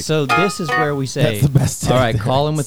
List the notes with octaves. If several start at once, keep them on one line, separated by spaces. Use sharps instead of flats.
A#3 F4 G#4 D#6
B3 F#4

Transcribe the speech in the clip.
So this is where we say, That's the best take right, there call him with